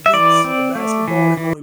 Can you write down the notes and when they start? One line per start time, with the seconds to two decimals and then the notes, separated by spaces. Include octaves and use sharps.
0.06 E5
0.13 E3 D5
0.44 C4
0.75 A3
1.08 E3
1.37 E3